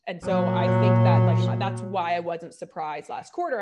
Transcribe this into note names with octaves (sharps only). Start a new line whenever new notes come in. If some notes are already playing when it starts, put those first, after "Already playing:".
A#2 F#3